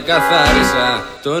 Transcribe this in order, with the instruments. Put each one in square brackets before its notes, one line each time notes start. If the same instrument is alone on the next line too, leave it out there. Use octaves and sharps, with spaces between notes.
[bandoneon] C#4 G4 G#4 B4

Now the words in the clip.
καθάρισα Το